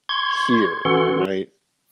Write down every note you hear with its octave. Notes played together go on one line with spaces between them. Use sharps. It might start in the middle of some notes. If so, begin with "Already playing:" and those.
C6 C#6 G#6
E3 C#4 F#4 A4 F#5 C6